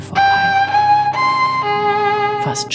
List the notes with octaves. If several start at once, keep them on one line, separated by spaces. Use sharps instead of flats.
G5
G#5
C6
G#4